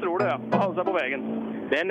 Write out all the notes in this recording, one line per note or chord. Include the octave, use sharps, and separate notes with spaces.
B2 B3 D#7
C3 F#3 G#3 B4
E4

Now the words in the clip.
tror det. Och hälsa på vägen. Den